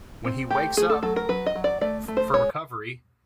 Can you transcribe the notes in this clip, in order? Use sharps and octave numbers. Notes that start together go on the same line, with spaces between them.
C4
A3 G4
A3 G#4
A4
F#3 A4
A#4
F#3 B4
D#5
F#3
D5
A3 D5
A3
C5
G#3 C#5